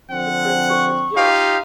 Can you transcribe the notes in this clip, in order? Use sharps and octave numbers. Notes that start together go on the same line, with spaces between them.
D3 F3 C4 F#5
C#6
D#4 F4 G4 F5